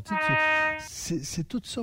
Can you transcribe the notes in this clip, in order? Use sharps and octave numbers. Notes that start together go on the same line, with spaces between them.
D#4